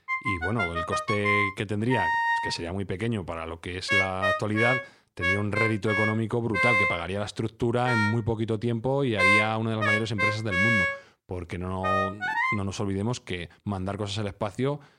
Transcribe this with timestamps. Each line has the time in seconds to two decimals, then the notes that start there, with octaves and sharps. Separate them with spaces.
0.09 C6
0.25 C6
0.41 F#5
0.58 F5
0.75 D#5
0.91 D#5
1.08 C#6
1.25 C6
1.91 A#5
3.89 C#5
4.22 D#5
4.56 C#5
5.22 C#5
5.55 C5
5.88 C#5
6.54 C5
7.86 A#4
9.19 C5
9.81 D#5
9.85 C#5
10.19 C5
10.51 C#5
11.84 D#5
12.21 F#5
12.28 A5
12.35 A#5
12.43 C6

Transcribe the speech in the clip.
y, bueno, el coste que tendría, que sería muy pequeño para lo que es la actualidad, tendría un rédito económico brutal que pagaría la estructura en muy poquito tiempo y haría una de las mayores empresas del mundo. Porque no, no nos olvidemos que mandar cosas al espacio